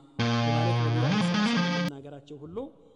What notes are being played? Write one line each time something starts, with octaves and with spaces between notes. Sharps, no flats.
A#2
G#3
F3
G#3
A#3
F3